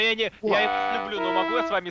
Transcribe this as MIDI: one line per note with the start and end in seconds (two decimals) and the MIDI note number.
0.55 1.08 43
0.55 1.00 78
1.17 1.66 64
1.17 1.41 70
1.47 1.73 76